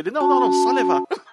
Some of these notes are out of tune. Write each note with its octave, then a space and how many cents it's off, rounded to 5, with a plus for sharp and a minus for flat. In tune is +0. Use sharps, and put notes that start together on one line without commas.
C#4 +5 F#4 -15 A5 +0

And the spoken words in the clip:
Ele, não, não, não, só levar.